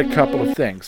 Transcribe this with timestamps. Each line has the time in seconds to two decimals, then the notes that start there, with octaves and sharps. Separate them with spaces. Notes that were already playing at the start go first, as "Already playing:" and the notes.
Already playing: B3 C#4